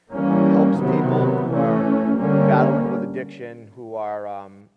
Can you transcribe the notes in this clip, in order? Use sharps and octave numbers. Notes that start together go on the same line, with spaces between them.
E3 G3 A#3 C#4
C3 D#3 F#3 B3
E3 A3 C#4
D3 G3 A#3 C#4